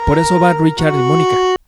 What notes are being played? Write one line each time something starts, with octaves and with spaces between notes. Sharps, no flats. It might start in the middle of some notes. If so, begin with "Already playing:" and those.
Already playing: A#4
F#4